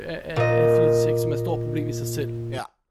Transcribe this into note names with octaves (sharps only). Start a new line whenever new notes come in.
A#2 D#5